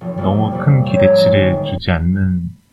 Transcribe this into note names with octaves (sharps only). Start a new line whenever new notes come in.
F1
F2 C3 G3 A#3
F1
F2 C3 G3
A#2
F3 C4 G4 C#5
G#2
F3 G#3
G1
D#3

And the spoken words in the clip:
너무 큰 기대치를 주지 않는